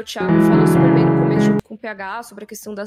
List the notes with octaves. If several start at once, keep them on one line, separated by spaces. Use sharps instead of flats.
F#3
E3 G#3
D3 F#3
C#3 E3
G#3